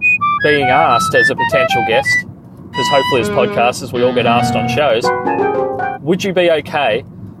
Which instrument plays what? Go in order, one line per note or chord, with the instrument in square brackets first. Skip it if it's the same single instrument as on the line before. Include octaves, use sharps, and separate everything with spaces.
[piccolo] D#7
D6
G#6
F#5
E6
A6
A#5
E5
G5
G#5
B6
[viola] B5
G#3
[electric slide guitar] B2
[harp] A#3
F#5
[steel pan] F#4 B4 F#5 G5 C6
C#4 F4 A#4 G#5 A5
G4 G#4 G5
G4 C5
F#5 G5